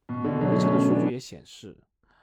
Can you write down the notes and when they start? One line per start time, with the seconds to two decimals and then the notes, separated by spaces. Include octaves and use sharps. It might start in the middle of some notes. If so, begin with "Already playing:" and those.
0.09 B2
0.24 B2 D3
0.41 D3 F#3
0.51 F#3 A3
0.62 A3 C#4
0.89 B3 D4